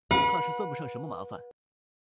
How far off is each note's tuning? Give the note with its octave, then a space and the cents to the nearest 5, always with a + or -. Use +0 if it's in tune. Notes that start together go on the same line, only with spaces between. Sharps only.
B4 -25 F#5 -35